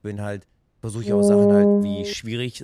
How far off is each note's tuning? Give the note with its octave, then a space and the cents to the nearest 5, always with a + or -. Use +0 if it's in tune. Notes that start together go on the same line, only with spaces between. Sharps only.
G#3 -35